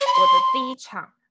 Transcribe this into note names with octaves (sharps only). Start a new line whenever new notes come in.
C#5
B5
C6